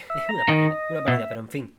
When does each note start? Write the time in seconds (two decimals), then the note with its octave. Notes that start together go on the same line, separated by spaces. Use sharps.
0.10 E5
0.29 A#5
0.48 D#3 D#5
1.08 B2 E5